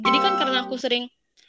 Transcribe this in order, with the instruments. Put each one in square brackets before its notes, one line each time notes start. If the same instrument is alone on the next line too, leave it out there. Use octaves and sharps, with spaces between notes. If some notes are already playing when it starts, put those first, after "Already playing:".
[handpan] G3 A#3 C4 [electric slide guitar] G4 [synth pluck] C6 C#7 [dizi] E6